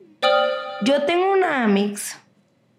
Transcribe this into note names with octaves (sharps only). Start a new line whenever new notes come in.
C5 D5 G5 D#6 F6 F#7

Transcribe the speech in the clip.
yo tengo una Amix.